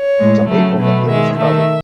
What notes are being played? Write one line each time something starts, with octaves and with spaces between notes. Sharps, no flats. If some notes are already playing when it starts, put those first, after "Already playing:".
Already playing: C#5
A2 G#3
C#3 F#3 A3
B2 F#3 A3 B4
D#3 G#3 E5
D#3 A3 E5